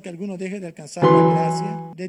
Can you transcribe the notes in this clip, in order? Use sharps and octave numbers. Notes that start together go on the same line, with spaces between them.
E3 F#3 B4 C6